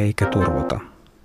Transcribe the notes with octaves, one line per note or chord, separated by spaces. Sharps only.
A#2 F3 C4 G4 A#4
A4 C5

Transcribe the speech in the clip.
eikä turvota.